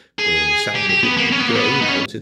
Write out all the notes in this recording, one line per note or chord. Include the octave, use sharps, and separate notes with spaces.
G#4
G4
G4
B3
A#3
C#4
B3
A#3
B3
D#4
C#4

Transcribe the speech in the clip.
øh, sammen med. Det, det, det er der jo ingen grund til.